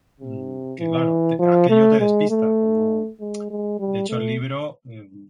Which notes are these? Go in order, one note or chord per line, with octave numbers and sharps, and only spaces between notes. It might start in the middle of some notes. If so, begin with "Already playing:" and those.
C3
E3
F3
A3
G#3
A3
G#3
G#3
G3
A3